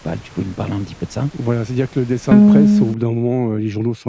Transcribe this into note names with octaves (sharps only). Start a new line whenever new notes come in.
G#3